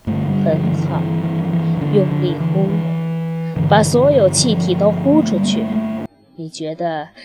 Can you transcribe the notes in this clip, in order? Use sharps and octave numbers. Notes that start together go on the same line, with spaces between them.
G2 D3 A3
G3
F3
E3
D3
E3
E3
F3
E3
E3
D3
D3
D3
E3
E3
G2 D3 E3
E3
F3
A#3
A3
G3
A#3
A3
A3